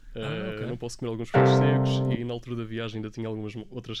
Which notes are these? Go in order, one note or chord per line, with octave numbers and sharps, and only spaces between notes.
C3 G3 A4 A#4 F5 F#5